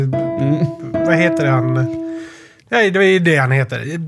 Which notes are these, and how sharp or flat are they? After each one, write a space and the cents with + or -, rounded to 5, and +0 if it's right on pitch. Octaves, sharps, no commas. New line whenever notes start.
E4 +15
E4 -10